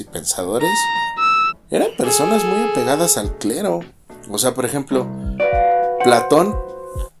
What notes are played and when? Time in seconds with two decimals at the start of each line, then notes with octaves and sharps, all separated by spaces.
0.62 A#5
1.19 E6
2.03 G#4 A4
4.91 C2
5.40 F#4 B4 D5 F5
6.00 C5 F#5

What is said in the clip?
y pensadores eran personas muy apegadas al clero. O sea, por ejemplo, Platón